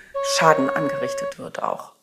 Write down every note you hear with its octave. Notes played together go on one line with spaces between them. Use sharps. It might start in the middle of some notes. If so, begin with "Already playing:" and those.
C#5